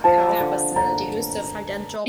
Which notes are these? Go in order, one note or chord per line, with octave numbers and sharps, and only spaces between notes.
F3 A5
D3
D3 A#5